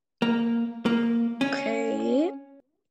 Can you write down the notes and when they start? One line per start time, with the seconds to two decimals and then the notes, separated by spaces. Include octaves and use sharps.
0.22 A#3
0.86 A#3
1.41 C#4